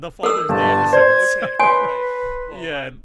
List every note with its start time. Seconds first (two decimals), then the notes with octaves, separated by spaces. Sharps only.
0.23 A4 A#4 E6
0.49 G1 A5
0.93 C5 D5 G#6
1.60 B4 C#5 G#5 C6